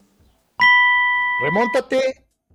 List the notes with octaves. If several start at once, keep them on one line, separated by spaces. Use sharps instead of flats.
B5 B6 G7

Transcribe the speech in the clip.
Remóntate